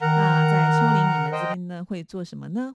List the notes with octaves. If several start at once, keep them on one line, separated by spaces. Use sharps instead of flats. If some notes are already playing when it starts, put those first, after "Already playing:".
D#3 A#4 F#5 A#5
C5 D#5 G5